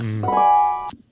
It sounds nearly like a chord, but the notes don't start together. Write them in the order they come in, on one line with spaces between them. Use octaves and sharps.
F#5 B5 G#5 D6